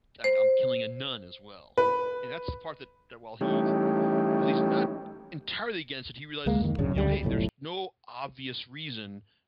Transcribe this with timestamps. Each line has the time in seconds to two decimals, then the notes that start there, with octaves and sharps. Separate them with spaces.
0.24 C5
1.78 B4
3.41 E3 G3 A3 C#4 D#4 G4
6.46 D2 G#3 A#3
6.61 F2 D#3
6.78 D1 F#2 C#3 D4
6.95 D2 D3 G3
7.23 F#1 B1 F2 A2